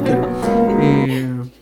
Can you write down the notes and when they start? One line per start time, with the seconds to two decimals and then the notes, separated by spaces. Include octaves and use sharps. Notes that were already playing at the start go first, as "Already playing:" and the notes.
Already playing: B1
0.08 B3
0.16 B2 F#3
0.42 C#2 A#3
0.67 B2 G#3 D#4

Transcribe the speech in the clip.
que eh,